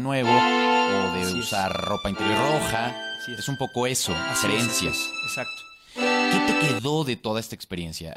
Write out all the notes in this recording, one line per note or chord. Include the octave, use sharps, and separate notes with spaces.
B3 F4 A4 F6
F6
F6
D6
A3 E4 G4 F6
G6
C4 E4 G4 F6
E6
B3 D4 G4 E6
E6